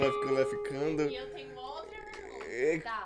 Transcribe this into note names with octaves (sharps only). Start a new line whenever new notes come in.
G#4 D6